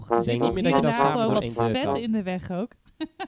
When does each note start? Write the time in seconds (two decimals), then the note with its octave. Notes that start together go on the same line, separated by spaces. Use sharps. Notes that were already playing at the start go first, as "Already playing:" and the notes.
0.11 A#2
0.40 A#2
0.70 C#3
0.98 C#3
1.27 G#2
1.57 A#2
1.86 C#3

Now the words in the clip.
Ik Er denk zit niet toch meer hier dat je en dan daar samen gewoon door wat één deur vet kan. in de weg ook.